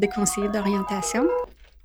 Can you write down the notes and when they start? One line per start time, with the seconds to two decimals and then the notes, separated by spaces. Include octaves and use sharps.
0.03 F#5
0.16 D#6
0.29 C#6
0.42 D#5
0.62 B5
0.74 D#6
0.87 G#5
1.02 A#4
1.16 B4
1.29 B5